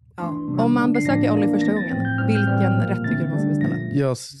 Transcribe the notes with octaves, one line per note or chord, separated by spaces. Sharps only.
E3 A3 D4 C6
C3 G3 A#3 D4
D3 A3 D4
C7
A2 F3 A#3 D4 A#6
E3 A#3 D4
E3 A3 C4 A#6
A6
A2 F3 C4
G6
A2 G3 C4 F6
G6
A2 E3 G3 C4 F6
A#2 F3 A#3
D3 A3 C4 A6
D3 G3 D4
A#2 F3 A3 A#6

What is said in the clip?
Ja, men, Om man besöker Olli första gången, vilken rätt tycker du man ska beställa? Jag,